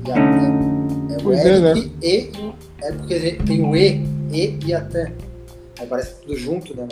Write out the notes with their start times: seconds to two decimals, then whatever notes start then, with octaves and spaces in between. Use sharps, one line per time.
0.15 D3 A3 C#4 D#4
3.40 D3 G#3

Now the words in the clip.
Iatan. É o pois Eric é, né? e. É porque tem o E, E e Iatan. Aí parece tudo junto, né?